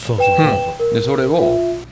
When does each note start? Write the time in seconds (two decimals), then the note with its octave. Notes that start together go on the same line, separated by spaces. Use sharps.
0.18 B4 G5 E7
0.79 A#4
1.39 F4 E5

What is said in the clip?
そうそうそうそうでそれを